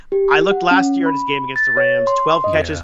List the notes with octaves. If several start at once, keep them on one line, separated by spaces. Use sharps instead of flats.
G4
F#5
C#4
B5
A6
C#5
C6
D#5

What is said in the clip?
I looked last year at his game against the Rams 12 catches, Yeah.